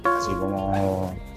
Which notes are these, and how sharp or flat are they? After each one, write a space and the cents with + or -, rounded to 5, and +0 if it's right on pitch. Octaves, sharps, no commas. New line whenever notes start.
F4 +0 C#5 +10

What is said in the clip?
así como